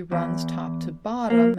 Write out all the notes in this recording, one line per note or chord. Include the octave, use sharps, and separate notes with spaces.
E2
A#3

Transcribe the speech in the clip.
runs top to bottom